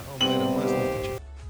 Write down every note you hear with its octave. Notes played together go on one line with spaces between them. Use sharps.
C3 G3 B3 C4 F#7
D#2 G4 C5